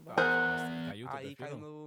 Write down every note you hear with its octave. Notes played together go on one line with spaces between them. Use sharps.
E2 G#4 A#4 C5 F#5